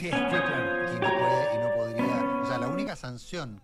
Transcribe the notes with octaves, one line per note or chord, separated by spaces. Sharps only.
B3 C#4
F3 C#5 D#6 G6
G4 C#5 A#5
D5
B3 C#4